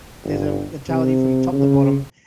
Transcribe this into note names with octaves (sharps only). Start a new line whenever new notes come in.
G1
C3
C#3